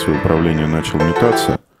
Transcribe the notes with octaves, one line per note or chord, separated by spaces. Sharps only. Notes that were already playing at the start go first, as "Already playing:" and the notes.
Already playing: G1 E3 A4 C5
G2
G1
G1
E3
B1 A4 C5
E3 F#4 A4
E4 G4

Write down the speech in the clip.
своего правления начал метаться,